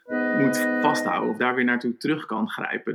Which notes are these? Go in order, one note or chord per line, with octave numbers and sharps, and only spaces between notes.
G#2 B3 B4 D#5